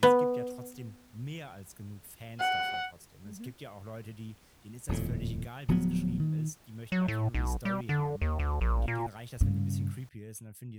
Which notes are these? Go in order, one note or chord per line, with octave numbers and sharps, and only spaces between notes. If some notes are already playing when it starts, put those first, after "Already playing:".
B3
F#5
D#1 F2 A2
D1 F3 F#3 B3
D#3
F#3
A2
B1
G3
D3
D#2
D2
A#1
A#2
G2 C#3